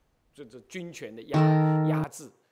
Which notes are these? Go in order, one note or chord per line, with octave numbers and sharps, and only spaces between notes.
D#3 A4 A#4